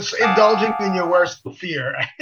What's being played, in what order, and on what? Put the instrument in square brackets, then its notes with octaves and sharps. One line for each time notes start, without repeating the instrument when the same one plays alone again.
[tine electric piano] F5 F#5 G#5 A5 D6 D#6